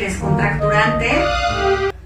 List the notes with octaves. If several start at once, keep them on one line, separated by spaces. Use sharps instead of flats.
G#1 D3 D#3 A#3
D#5
D5 F5 D#6 F#6
C#2 G#2 A3 G4